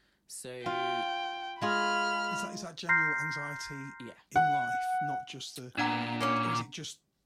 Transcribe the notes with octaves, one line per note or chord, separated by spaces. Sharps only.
F4 G5
G#3 F4 G#4 B5 F6
A#5 C6 F6 G6 A#6 C7
F#5
A#2 D4 F#5 A#5
A#3 C#4 C#5 D6